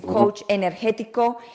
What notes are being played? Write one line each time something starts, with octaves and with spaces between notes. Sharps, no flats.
F#2
A#2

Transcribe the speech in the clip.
coach energético